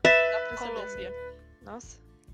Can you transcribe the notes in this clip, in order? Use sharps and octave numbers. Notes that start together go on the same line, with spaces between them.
B4 E5 A6